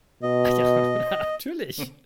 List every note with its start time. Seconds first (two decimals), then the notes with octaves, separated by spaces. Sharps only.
0.23 B2 D#5